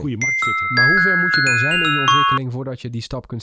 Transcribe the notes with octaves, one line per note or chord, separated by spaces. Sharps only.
C7
E6
G#6
F#6
F#6
D#7
F7
E6
C#6